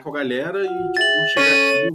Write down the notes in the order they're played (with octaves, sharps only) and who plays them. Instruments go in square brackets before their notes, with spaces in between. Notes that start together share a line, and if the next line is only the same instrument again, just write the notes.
[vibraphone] F4 F#4 F#5
[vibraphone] G#4 E5 G5 [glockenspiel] A6 F#7
[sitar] C#4 [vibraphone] A4 [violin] D#7